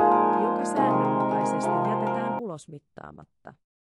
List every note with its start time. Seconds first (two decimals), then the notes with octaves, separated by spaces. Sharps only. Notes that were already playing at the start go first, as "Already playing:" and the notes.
Already playing: A#2 F3 G#3 D#4 F4 G#4
0.11 A#4
0.33 C5
0.76 C3 D#3 G#3 G#4
0.91 A#4
1.05 C5
1.20 A#4
1.31 G#4
1.41 A#4
1.63 C3 F3 G#3 A#4
1.85 C5
2.07 A#4